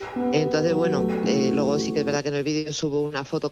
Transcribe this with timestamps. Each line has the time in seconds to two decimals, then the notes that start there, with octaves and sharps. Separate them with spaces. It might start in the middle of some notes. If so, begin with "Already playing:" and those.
Already playing: G4
0.16 B3
0.42 G4
0.69 F#3
0.97 A3
1.24 E3
1.51 C#4
1.77 G4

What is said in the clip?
Entonces, bueno, eh, luego sí que es verdad que en el vídeo subo una foto